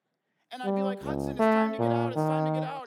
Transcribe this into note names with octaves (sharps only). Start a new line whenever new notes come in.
G3
C#2
A3
A#2
D#3